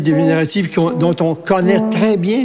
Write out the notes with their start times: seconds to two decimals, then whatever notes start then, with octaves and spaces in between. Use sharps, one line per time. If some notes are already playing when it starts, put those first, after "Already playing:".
0.10 C#4
0.86 B3
1.64 A3